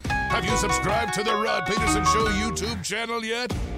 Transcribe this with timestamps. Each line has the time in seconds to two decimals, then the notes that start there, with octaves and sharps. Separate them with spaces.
0.10 G#5
0.30 F#4
0.50 B4
0.69 F#4
0.89 G#5
1.08 F#4
1.28 C#5
1.47 F#5
1.66 F#4
1.87 D#4
2.06 C#5
2.26 F#5